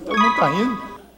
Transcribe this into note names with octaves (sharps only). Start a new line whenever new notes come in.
B5 C#6 D#6 G#6 B6